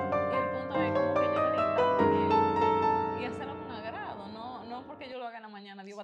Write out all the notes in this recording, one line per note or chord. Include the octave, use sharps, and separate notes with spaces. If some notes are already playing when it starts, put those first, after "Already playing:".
Already playing: F#2 D3 G3 C5 F5 F#5 C6
D5 D6
C5 C6
G2 D#3 G3 C5 C6
C#5 C#6
D5 D6
D#5 D#6
E5 E6
B4 B5
F#2 D#3 G#3 A#4 A#5
A4 A5
A#5
A4 A5
A5